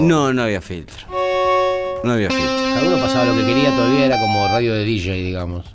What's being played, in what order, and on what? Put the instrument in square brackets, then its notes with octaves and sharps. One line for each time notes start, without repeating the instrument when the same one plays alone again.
[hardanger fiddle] F#4 C#5
[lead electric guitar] C4
G5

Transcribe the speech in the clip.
No, no había filtro. No había filtro. Cada uno pasaba lo que quería, todavía era como radio de DJ, digamos.